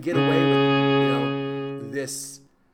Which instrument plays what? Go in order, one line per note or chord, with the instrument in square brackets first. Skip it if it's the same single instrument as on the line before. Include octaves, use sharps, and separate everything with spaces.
[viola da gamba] C#3 G#4